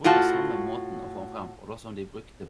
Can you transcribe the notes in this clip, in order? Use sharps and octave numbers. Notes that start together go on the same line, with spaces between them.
A2 F4 F#4 A5